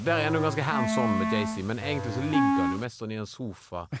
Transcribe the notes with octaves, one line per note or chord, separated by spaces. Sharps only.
A2
A3
G2
C#4